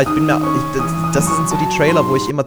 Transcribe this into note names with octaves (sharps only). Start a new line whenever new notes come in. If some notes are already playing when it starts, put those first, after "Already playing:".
D#3 D#6
C#4 C#6
E3 D#6
D#6
F#2
C#6
F#3 A5
G#2 C6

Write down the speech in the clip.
ja, ich bin mir, ich, das, sind so die Trailer, wo ich immer